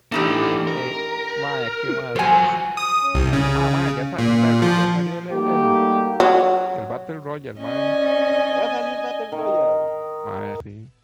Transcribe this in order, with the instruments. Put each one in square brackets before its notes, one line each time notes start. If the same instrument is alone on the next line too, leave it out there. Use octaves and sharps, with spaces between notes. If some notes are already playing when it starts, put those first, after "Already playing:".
[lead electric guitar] E3 A3 [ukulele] D4 D#4 G4
[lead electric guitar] A#4
[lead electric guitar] F3 F#3 [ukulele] C5 G#5
[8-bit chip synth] D#6
C2
C#3
A#2
F3
[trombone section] G3 A3 A#3 D#4 F#4 G4
[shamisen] F#3
[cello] C#4 [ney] D5 [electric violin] D#5 G#5
[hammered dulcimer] D#3